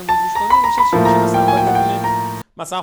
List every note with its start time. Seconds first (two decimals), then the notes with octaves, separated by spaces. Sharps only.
0.09 A5
0.35 A#5
0.50 B5
0.64 A#5
0.78 B5
0.92 A2 F3 A#3
1.05 A#5
1.34 G5
1.48 G#5
1.57 G5
1.67 F#5
1.75 G5
2.04 A#5